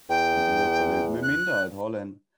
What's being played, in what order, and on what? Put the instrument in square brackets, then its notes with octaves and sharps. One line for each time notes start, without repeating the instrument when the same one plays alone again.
[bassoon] E2 [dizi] G5
[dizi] F#6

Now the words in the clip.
i videre forløb. Med mindre at Holland